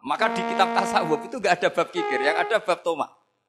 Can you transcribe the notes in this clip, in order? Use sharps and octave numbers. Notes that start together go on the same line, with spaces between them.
A#3
G#4